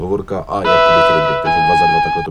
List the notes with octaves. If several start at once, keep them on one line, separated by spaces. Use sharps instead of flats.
B4 E5
G#5